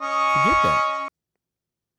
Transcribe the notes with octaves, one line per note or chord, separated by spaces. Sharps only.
C#4 D#5 C#6